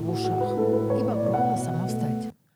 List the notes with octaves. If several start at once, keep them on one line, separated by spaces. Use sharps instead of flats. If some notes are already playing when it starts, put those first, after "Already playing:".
Already playing: A2
F#4
G#3 F#4
B4
A2 A4
B4
A3 C#5
D5
B2
F#5
B2
A3